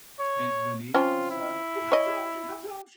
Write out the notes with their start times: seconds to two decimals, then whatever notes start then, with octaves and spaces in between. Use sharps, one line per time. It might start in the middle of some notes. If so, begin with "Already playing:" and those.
0.20 C#5
0.94 F3 C4 C#4 F4
1.31 E4
1.92 C#5 D#5